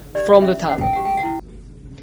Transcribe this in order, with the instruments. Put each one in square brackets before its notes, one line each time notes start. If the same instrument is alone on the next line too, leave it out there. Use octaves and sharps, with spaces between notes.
[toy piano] G4 D5
C#4 E5
C#4 F#5
G5
G4 F#5
G5
F#5
E4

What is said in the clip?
from the Tana.